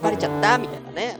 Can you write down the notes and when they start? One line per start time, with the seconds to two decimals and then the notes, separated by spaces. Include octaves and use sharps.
0.01 E3
0.10 F#2
0.20 D3